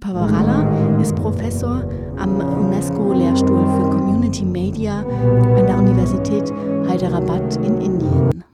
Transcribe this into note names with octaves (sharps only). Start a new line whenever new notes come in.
A1 G#2 D#3 G#3
F#1 E2 B2
E2 C#3 F3
F#2 D#3 G3 C4
F#1 F2 D3
B1 A#2 G3 B3
G#2 E3 G#3 C#4
C#2 C3 D#3 F#3 A3
F#1 F2 C3 D#3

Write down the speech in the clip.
Pavarala ist Professor am UNESCO-Lehrstuhl für Community Media an der Universität Hyderabad in Indien.